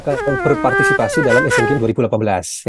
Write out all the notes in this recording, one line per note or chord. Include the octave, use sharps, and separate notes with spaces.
G4
B4
G#4
G4
F4
D#4
G4
D5
B4
G#4
B4
C5
B4
G#4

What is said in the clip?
akan berpartisipasi dalam Asian Games 2018